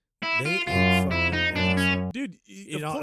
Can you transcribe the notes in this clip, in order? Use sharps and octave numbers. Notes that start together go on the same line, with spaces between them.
E4
F4
F#2 F4
F2 E4
D#4
F#2 D4
C#4